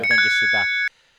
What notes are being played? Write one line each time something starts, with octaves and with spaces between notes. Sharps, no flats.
C#7
G#6
F#6